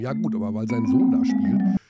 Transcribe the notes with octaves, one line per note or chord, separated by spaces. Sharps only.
A3
B3
C4
A#3
G#3
G3
F#3